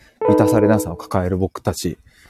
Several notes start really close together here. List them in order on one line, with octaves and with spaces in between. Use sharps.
A4 B4 D#4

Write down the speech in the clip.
満たされなさを抱える僕たち、